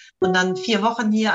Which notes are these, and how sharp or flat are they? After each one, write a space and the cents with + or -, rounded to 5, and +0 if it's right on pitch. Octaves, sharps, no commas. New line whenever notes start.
F#4 +5